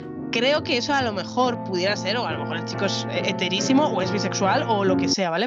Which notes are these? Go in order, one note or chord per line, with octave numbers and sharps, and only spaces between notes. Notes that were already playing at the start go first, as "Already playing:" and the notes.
Already playing: F2 C3 D#3 A#3 F#4
F2 C3 D#3 A#3
A2 A3 C4
A2 A3 C4
A#2 F3 A3 C4
A#2 F3 A3 C4
A#2 A3 C4 A#4
A#4
A#2 A3 C4
C3 F#3 A3 C4
C3 F#3 A3 C4 C5
A#2 F3 C4 A#4
A#2 F3 C4 A#4
F#2 C#3 F3 A#3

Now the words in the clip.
creo que eso a lo mejor pudiera ser, o a lo mejor el chico es eh, heterísimo o es bisexual o lo que sea, ¿vale?